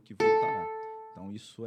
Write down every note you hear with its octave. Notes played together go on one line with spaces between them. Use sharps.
A4